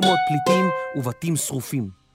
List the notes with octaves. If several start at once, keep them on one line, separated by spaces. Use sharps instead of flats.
F#5
C5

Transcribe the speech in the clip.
מאוד פליטים ובתים שרופים.